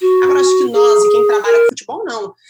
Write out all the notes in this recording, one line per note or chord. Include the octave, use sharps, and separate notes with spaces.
F#4
G#4
A#4